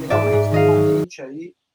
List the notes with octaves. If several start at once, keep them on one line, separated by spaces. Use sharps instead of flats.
G#2 D5 E5
G#2
D#3 D#5 F5
F#3